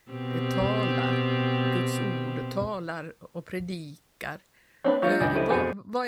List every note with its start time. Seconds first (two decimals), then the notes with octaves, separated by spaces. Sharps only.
0.10 B2 C4 G4
4.84 A#3 C4 D4 B4 C#5
5.02 F#3 D4 F4 G6 C#7
5.21 C#2 D5 D#5 G#5 D6
5.36 E4 G4 A4 C5 B5 D#7
5.50 F2 B2 C4 D4 G#4 G6 C#7 D#7